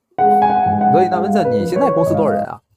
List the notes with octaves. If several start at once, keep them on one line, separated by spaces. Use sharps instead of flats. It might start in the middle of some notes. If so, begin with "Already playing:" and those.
G#3 F#5
G#5
F#5
G#2
F#5
G#3 F5
B4
F3
C#5
G#2 D#5
F5
D#5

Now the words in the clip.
所以那 Vincent 你现在公司多少人啊？